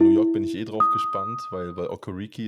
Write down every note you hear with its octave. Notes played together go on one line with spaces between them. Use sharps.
E4
D#6